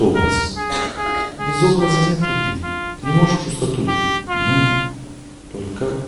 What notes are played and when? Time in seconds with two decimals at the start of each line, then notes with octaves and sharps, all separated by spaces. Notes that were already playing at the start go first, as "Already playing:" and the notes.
0.15 A#4
0.57 G#4
0.97 G#4
1.39 G#4
1.81 G4
2.22 F4
2.63 F4
3.05 G4
3.88 G4
4.29 F4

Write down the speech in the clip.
образ. Без образа нет любви. Ты не можешь чувствовать любви. Понимаете? Только